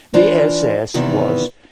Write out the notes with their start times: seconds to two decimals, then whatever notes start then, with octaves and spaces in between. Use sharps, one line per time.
0.14 E3 D4 F4 A#4 C5
0.94 E2 C3 D#3 E3 B3 E4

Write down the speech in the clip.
The SS was